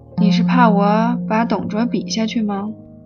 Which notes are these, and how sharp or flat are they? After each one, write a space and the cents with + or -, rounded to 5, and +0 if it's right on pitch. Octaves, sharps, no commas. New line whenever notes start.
F3 +25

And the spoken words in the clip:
：“你是怕我把董卓比下去吗？”